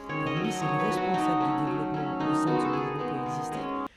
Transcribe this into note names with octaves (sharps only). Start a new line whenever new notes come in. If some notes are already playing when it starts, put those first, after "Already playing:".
Already playing: G#3 C#4
D#3 C#5
D#5
F#3 A3
D#5
D#3 C#5
B4
F#3 A3
F#4
F#3 D#4
A3 C#4
F#3
A3 C#4
D#3 D#4
G#3 B3 D#4 F#4
A4
D#3 G#4
G#3 B3 D#4
D#3
G#3 C#4